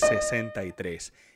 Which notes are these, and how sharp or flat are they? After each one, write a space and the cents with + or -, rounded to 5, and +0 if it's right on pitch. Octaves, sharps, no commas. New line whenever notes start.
D#5 -35